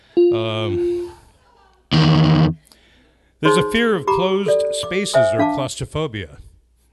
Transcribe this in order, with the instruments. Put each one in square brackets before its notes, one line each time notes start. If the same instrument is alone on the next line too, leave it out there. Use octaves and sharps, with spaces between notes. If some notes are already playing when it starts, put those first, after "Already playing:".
[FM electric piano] F4
[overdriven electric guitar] E2 D#3
[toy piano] D#4 G#4 C5 C#5 C6
G4 A#5 B5 D6
A4 D5
D6
C5 E5 G#5 D#6
D4 F5 A5 D6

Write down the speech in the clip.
Um, there's a fear of closed spaces or claustrophobia.